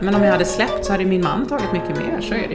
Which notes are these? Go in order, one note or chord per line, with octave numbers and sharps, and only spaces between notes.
B2 G#3 C#5
D5
C#5
D5
C#5
C5
A#2 F3 G#3 C5
B4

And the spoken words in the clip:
Men om jag hade släppt så hade min man tagit mycket mer, så är det